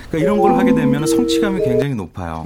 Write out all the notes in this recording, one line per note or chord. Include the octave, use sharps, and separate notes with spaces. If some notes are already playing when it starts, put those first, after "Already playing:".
G#4 C#5
F4 G5
A3 B3 C4 B4
E4 A#4
G#4 A4 D#5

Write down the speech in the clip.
그러니까 이런 걸 하게 되면 성취감이 굉장히 높아요.